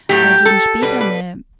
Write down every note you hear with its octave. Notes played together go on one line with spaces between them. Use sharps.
A2 F#3 A3 G4
A4
B2 G3 B4
B4